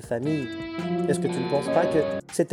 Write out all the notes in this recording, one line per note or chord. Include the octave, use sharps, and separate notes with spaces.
E4
F3 F#3 F4
G3 A#3 F#4 F#5 A5
G2 C#4 G4 C#5 D#5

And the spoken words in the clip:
famille? Est-ce que tu ne penses pas que cet